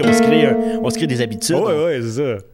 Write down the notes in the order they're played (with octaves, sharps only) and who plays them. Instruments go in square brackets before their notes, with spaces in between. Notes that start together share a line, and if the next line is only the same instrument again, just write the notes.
[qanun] A3 A#3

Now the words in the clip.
On se crée, un- on se crée des habitudes. Oui, oui, c'est ça.